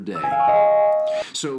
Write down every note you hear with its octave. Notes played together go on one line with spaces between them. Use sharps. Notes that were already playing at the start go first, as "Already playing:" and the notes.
E6
G#5
F5
C#6
D#5